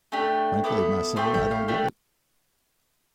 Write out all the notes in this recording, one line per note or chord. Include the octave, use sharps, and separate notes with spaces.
A3 D4 G4
B3 E4 A4 D6
A3 E4 G4 C6
G5
F5
A3 D4 G4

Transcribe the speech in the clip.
Frankly, my sir, I don't give it.